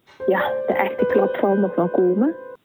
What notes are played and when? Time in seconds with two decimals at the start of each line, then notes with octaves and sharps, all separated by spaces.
0.20 C5
0.39 D5
0.45 C5
0.72 C5
0.99 B4
1.09 C5